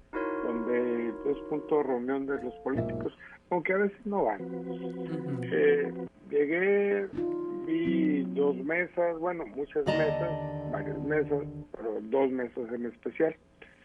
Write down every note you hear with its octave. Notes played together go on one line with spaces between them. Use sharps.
D#4 E4 F#4 A#4 C#5 C6
A4 F5
B1 G#2 A#3 F4 E5
F3 C4 F#4 B4
D4 D#4 F4
F#3 C4
D#2 D3 D5 D#5 A5 A#5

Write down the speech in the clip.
donde es punto de reunión de los políticos, aunque a veces no van. eh, llegué, vi dos mesas, bueno, muchas mesas, varias mesas, pero dos mesas en especial.